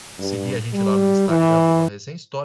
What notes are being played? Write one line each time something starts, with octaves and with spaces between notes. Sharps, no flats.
G2
G3
E3